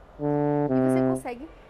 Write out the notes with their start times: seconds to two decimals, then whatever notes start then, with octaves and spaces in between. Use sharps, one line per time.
0.21 D3
0.69 C3